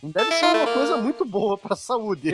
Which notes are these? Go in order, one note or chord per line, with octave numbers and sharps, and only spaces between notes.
A4
E4
F4
A3
A#3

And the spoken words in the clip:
Não deve ser uma coisa muito boa pra saúde.